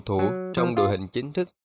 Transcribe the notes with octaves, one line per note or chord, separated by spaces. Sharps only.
F#3
F3
F4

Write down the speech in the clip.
thủ trong đội hình chính thức